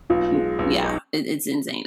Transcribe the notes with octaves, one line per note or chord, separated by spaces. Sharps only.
B1 F4
G#3
B1
D#4